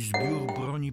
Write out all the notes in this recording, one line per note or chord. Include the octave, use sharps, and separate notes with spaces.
G3 D4 G4 C#5 F#5
G5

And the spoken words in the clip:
zbiór broni